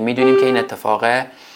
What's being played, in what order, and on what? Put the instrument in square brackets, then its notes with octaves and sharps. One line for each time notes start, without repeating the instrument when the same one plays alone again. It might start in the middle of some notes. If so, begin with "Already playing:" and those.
[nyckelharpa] G4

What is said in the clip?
می‌دونیم که این اتفاق